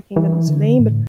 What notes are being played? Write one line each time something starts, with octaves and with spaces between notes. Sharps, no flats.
E3
D3
A2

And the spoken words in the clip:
quem ainda não se lembra.